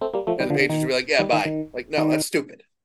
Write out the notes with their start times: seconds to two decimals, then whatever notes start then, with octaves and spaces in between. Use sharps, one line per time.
0.01 A3 C4
0.14 G3 A#3
0.27 F3 A3
0.40 D#3 G3
0.50 D3 F3
0.61 D3
0.70 D#3
1.19 D#3 G3
1.33 D#3
1.45 D#3
1.98 D#3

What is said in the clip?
and the Patriots be like, "Yeah, bye." Like, no, that's stupid.